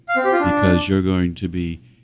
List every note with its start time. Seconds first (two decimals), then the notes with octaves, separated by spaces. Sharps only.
0.08 F5
0.16 C4
0.24 G4
0.32 F4
0.40 D4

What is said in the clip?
because you're going to be